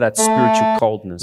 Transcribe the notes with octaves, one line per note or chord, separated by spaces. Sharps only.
A3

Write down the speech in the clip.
that spiritual coldness.